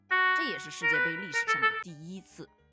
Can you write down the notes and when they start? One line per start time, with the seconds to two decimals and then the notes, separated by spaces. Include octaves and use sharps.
0.11 F#4
0.83 A#4
0.93 B4
1.34 A#4
1.48 A4
1.62 A4